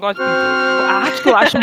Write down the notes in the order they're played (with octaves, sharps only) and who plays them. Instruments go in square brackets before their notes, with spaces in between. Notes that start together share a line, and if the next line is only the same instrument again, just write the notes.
[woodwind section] C4 F#4 C5 [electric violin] F6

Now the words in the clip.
gosto de pintura. A arte que eu acho